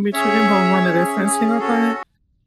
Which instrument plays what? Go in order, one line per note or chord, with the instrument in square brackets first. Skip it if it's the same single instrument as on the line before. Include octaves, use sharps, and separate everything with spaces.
[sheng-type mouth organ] C#4 G#4 C#5 E5
C#4 G#4
C#4 G#4
C#4 G#4
C#4 F#4 A4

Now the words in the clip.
می‌تونیم به عنوان رفرنس نگاه کنه